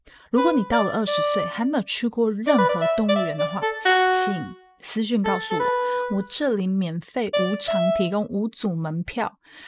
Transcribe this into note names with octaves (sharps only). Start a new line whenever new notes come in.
B4
D5
D5
D5
B4
D5
E5
D5
E5
D5
A4
F#4
A4
A4
B4
D5
E5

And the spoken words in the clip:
如果你到了二十岁还没有去过任何动物园的话，请私讯告诉我，我这里免费无偿提供五组门票，